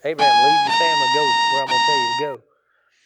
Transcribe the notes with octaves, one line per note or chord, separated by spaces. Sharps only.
G#5
A#5
A#5